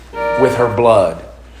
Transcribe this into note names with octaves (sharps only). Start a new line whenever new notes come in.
A#4 D5